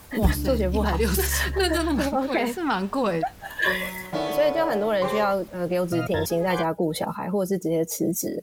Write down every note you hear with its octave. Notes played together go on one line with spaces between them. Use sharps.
C#2 D4
F#3
D3 D#3 B3 C#4 E4
C#3 G4 C5 C6
B2 E3 D#5 F5 F6
F#2 F4 A4 A#5 G#6 A6
G#4
B4 F#5 G#5 C6 D6 G6